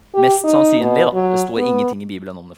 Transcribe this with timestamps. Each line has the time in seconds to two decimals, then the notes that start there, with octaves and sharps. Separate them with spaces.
0.14 G4
0.44 D#4
0.80 B2
1.13 F#3
1.57 B3